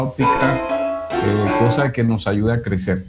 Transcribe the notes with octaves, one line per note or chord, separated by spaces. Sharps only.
B2 F#3 A3 C#4 A4 B4
C4 E4 C5 D#5
C#4 E5
A3 C4 F4 F#4
A2 D#3 F3 D4 C#5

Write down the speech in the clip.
óptica, cosa que nos ayuda a crecer.